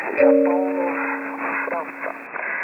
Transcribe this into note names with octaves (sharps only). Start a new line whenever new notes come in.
C#4 A#4 C#5 D5